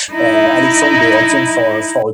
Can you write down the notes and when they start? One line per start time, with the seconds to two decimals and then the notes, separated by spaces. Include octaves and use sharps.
0.13 D#4 E4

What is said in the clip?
Alexandre de Requiem for, for